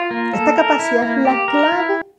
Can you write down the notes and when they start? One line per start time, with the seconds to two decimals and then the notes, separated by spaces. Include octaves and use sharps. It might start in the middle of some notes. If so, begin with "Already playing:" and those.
Already playing: F4
0.11 A#3
0.33 A4
0.57 A#4
0.79 E4
1.02 A#3
1.25 G4
1.48 A#4
1.72 E4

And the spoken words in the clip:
Esta capacidad es la clave